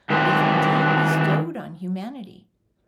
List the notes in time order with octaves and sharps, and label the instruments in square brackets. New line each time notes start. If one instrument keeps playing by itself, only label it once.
[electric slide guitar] D#3 E3 F#3 C4 E4 F4